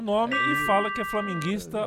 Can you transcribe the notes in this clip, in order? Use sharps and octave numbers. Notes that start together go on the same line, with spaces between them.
D6 G6 B6 F7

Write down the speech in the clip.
nome e fala que é flamenguista